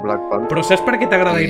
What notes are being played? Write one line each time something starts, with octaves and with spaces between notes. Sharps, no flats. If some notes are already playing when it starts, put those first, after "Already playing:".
Already playing: G#3 C4 D4 G#4 C5
F4
G#3 D4 F4 G#4
A4
B4
C5
G#3 D4 F4 B4
A4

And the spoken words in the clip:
Black Panther. Però saps per què t'agrada Sí.